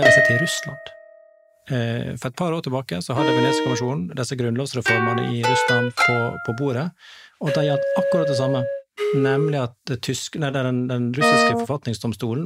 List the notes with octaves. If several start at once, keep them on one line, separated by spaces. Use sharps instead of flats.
D#5 E5
D#4 A#4
F#4 G4
A4 B4
B4
F5 G5 E6 F6
C#5
G#4
A#3 D#5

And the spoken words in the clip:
har vi sett i Russland. Eh, for et par år tilbake så hadde Venezia-kommisjonen disse grunnlovsreformene i Russland på, på, bordet, og det gjaldt akkurat det samme. Nemlig at tysk, nei, den, den, russiske forfatningsdomstolen